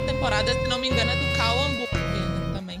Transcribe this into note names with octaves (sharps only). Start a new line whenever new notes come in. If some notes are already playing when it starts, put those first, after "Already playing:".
Already playing: E1 D2 C#3 E3 C5
E2 C3 D#3 C#5
F1 E2 C3 E3 D#5